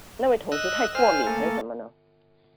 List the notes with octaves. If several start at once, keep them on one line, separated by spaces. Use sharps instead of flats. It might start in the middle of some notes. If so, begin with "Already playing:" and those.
D#5 E6 F#6
C5 G#5 F6
A3 A#3 A4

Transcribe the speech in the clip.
那位同学太过敏，还是什么呢？